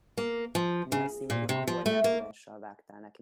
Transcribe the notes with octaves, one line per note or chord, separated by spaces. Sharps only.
A#3
F3
C#3
A#2
C3
F3
A3
A#3